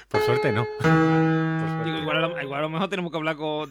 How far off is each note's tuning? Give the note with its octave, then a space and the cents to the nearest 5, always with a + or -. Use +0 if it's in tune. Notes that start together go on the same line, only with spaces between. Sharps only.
G#4 +40
E3 -45
C5 -20